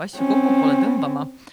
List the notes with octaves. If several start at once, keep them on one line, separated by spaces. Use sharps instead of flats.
C4 C#4